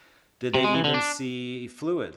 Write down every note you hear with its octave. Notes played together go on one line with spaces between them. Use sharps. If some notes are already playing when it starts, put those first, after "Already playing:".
C3
G#3
E3
D3
D4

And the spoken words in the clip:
Did they even see fluid?